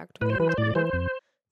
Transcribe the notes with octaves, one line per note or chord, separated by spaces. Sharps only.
A2 B4
C5
E3 B4
C5
A2 D5
E3 C5
F2